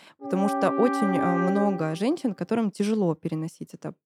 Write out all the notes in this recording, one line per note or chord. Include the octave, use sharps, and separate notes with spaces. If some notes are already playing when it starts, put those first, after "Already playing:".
C#4 G4